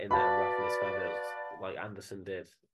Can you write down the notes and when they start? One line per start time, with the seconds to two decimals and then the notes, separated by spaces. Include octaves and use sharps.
0.11 F#4 B4 D5 F5 A5 B5